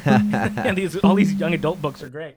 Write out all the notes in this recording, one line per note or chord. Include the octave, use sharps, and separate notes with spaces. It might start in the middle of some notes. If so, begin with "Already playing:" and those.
G#3
G3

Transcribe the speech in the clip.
and these all these young adult books are great.